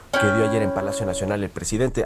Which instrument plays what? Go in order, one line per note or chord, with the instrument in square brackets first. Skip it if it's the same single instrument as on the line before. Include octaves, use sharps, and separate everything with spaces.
[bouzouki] C#4 E4 G5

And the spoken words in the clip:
que dio ayer en Palacio Nacional el presidente.